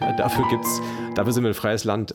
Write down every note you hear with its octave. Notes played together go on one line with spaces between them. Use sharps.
A#2 G5
G#5
A#2 A#5
B5
A#2 C6
A#2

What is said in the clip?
Ja? Dafür gibt's, dafür sind wir ein freies Land.